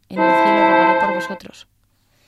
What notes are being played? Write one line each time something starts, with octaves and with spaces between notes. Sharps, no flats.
E4 C5 A5